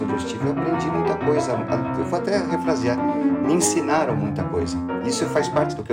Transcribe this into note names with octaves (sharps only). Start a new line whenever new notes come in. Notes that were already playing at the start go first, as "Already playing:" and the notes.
Already playing: F2
G3
A#3
C#2
E3 F#4
F4
E2 F#4
E2
G#4
G3 G4
C2 F#4
C2 E4
F#3 E4
C2
C2
F#3
A#3
F2
F3
F2
F2
F3 D4
D4
A3
C#4
F2 D4
G#3 G4
G#2 G#4
G#2 A4
F#3
D2
D2
E3
F2
F2
F#3 A#4
A#4
A#3
A4
C2 A#4
F3 F#4
D2 E4
F4